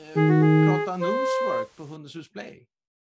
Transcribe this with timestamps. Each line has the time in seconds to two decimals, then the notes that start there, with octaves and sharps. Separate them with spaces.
0.16 D#3 G#4
0.29 F#4
0.41 G#4
1.01 C5